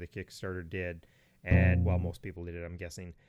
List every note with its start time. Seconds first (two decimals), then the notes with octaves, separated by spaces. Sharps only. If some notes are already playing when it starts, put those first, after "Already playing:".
1.51 F2 A#2 F3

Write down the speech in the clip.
the Kickstarter did. And well, most people did it, I'm guessing.